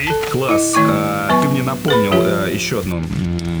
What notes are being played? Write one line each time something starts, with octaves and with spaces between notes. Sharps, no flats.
A4 A5
E4 D#5
D#3 A3 E4 C#6 D6
F#3 B3 B4 G#5 C#6
G#4 B4 B5
F3 F4 G4 C#5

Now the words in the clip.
Класс. А, Ты мне напомнил э, еще одну